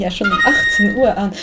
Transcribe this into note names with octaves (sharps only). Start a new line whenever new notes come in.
F6
D#6
A#6